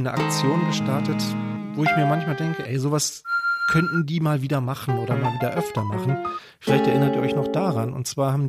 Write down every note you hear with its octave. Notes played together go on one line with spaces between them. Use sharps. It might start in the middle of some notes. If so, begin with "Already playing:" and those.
D#3 G#3 A4 C5 A#5
A#2
G4 F5
F6
G4
C#3
A5
F5
G#4
B5
F#3
F4
D#6
A3 C#4 G4 G#4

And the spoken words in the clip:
eine Aktion gestartet, wo ich mir manchmal denke, ey, sowas könnten die mal wieder machen oder mal wieder öfter machen. Vielleicht erinnert ihr euch noch daran. Und zwar haben